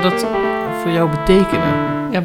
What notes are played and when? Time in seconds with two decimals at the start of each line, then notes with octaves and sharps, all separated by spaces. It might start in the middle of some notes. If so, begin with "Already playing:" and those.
Already playing: G4
0.12 A#3
0.23 A3
0.33 G3 G4
0.43 A3
0.67 F4
0.99 E4
1.52 E3
1.65 D3
1.87 D3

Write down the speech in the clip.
dat voor jou betekenen? ja,